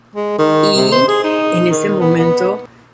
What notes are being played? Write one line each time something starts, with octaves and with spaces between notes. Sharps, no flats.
G#3
D#3
C3
C5
G#4
D#4
D#3
B3
B3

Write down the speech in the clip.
Y en ese momento